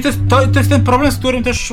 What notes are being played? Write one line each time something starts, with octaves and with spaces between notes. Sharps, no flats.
G2
E2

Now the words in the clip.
to jest, to, to jest ten problem, z którym też